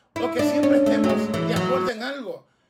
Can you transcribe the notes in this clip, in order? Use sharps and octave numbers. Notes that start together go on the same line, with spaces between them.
E4
D4
C#4
A3
F#3
G#3
E3
F#3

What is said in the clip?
o que siempre estemos de acuerdo en algo.